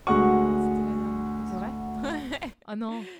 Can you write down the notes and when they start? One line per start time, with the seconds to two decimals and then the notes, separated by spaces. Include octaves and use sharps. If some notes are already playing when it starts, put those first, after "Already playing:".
0.07 D2 G#3 F#4 F#5 C#6